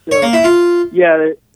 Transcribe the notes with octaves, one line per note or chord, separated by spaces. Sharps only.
C#5
A#3
E4
F4